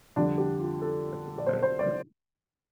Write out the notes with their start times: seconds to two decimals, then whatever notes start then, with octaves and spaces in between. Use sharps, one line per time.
0.16 F2 D3 G3 D4
0.38 G4
0.60 F4
0.81 A4
1.38 D5
1.46 C5
1.63 C5
1.79 D5